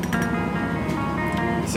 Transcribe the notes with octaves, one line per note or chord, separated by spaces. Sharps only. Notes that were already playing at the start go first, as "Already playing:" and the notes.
Already playing: B3
A#3
G#4
A#3 C#4
D#3
D#4
C#4
D#4 F4
A#3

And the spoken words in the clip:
This